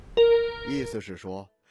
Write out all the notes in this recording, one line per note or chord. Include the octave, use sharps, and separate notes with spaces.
A#4